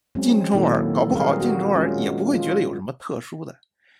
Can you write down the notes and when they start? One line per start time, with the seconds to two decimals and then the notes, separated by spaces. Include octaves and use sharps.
0.15 F#3 G#3 C4 C#4
0.54 A#2 D#3 F#3 A#3 E4 A4
1.11 G3 C4 G#4 A#4 F5
1.41 F#4
1.75 G#3 C#4 F4
2.34 F4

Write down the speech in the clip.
晋重耳，搞不好晋重耳也不会觉得有什么特殊的。